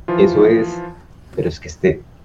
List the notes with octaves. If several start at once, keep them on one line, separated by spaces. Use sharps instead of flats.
E3 F3 F4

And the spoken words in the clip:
eso es, pero es que este,